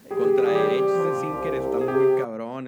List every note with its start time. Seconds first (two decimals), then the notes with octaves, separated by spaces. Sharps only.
0.11 G4 G#4
0.40 G3
0.48 G#4
0.55 G4
0.70 C4
0.99 F3
1.30 C2
1.59 C3
1.81 G#4
1.88 C3 G4